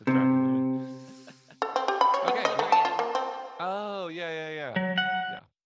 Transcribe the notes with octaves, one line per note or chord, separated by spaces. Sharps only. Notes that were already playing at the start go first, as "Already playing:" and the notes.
C3
A4
C4
G4
B5
C#5
B3
D#5
A3
A5
F4
A#3
C4
F#3
F#5